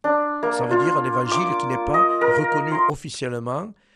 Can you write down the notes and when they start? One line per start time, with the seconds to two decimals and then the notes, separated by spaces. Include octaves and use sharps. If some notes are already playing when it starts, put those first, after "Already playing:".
0.04 D4
0.43 A#3
0.71 F4
1.31 D6
1.94 D#5
2.21 A#4
2.72 C6